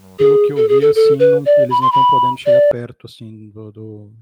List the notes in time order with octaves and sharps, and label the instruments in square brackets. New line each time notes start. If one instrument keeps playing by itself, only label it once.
[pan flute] G#4
A4
G#4
A4
A4
B4
D5
B5
C6
B5
D5